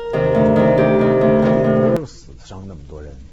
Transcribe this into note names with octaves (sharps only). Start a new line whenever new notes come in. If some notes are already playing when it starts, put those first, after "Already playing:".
Already playing: A#4
C3 D#3
D2
C3 D#3
D2 G4
C3 D#3
D2
C3 D#3
A2